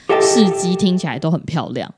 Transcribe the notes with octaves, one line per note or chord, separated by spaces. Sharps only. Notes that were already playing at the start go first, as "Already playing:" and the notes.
G4 A4 D#5 E5 G5 A5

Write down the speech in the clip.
事迹听起来都很漂亮。